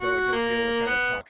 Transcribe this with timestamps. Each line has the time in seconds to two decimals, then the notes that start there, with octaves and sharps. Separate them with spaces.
0.01 F#4
0.33 A#3
0.87 B3